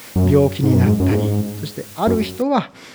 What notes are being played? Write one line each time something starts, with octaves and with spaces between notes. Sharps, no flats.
F#2
G#2
F#2
G#2
F#2
G#2
F#2